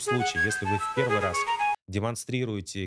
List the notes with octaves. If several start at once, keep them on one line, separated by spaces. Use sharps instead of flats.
G#4
F#5
G#6
G6
A5
E6
B4
G#4
G#4
C#6
A#5
G#5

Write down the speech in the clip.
случае, если вы в первый раз демонстрируете